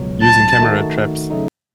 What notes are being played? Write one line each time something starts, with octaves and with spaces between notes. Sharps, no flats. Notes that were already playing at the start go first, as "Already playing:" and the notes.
Already playing: C#2 B2 F#3
A5
D#3 A3 D#4 F#4
C#3 F#3 A3 D#4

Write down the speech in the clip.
using camera traps